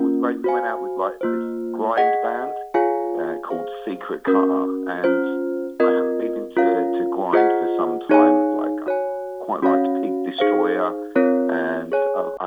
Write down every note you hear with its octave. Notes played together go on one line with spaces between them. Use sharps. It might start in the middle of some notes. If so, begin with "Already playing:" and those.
Already playing: A#3 C#4 F4 A#4
F#4 C5 F5 G#5
A#3 F4 C5
G#4 D#5 F#5
F4 G#4 C#5 F5 G#5
G#4 C5 F5
C#4 F#4 A#4
C#4 F4 C5
C4 F4 A#4 D#5
C#4 F4 A#4 C#5 F5
F4 G#4 C5 D#5 F#5
D#4 G#4 C#5 F5 G#5
F#4 C#5 G#5
C#4 F#4 C#5 F5
D#4 G#4 C5 F5
C4 F4 A#4 C#5
G#4 C#5 G#5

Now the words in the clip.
was great. We went out with like this grind band uh, called Secret Car, and I haven't been into to grind for some time. Like I quite liked Pig Destroyer, and I, I